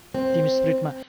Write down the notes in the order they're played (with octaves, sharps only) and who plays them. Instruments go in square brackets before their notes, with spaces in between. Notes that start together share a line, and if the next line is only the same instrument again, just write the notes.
[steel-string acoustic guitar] C4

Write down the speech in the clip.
टिम स्पिरिटमा